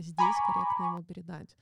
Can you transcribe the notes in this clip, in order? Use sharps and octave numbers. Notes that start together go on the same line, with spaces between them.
G#5 A#5 B5 C#6 D6